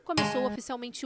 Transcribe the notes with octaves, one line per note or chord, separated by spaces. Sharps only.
G#3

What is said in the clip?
começou oficialmente